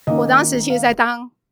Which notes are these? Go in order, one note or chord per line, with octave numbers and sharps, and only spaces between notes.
D#3 A#3 C#4 D#5
F5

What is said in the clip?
我当时其实在当